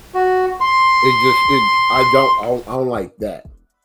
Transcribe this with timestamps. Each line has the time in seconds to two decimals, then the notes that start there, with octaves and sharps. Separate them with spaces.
0.14 F#4
0.60 C6